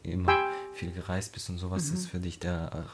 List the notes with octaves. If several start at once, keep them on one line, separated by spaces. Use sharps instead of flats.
G4 G5 G#5 B5 C6 E6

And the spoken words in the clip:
immer viel gereist bist und so? Mhm. Was ist für dich der